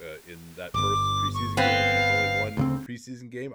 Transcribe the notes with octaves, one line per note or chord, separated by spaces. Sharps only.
D1 G1 D6
C#6
B3 C4 F5
D2 C#3 C4